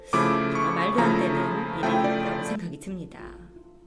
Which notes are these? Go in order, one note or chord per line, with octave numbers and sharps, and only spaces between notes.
C#3 F3 A3 E4 D6
C#6
C#3 F3 A3 E4 A#5
C#3 F3 A3 E4 G5
D5
D5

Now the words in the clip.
정말 말도 안 되는 일이라고 생각이 듭니다.